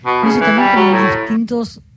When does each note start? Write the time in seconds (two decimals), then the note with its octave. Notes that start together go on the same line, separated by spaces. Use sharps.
0.06 B2
0.23 C#3
0.41 E3
0.58 G3
0.76 F#3
0.93 A2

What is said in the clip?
Pienso también como en distintos